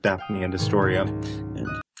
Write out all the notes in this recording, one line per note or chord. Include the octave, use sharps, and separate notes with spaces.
F5 G5 D#6
G#2 B2 D#3 F#3 G#3
C#2
D#5 D#6 F#6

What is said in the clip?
Daphne and Astoria and